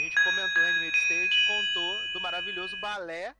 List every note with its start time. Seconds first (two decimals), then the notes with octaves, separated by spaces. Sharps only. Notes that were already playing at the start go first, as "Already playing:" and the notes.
Already playing: D#7
0.17 G#6
0.56 G#6
0.94 D#7
1.32 F#7